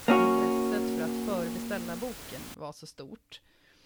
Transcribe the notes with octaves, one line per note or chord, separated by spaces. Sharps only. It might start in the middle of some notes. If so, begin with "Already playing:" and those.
A#3 C#4 F#4